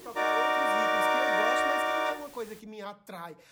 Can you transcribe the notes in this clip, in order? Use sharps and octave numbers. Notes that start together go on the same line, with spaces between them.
D#4 F#4 A#4 D5 A#5 D6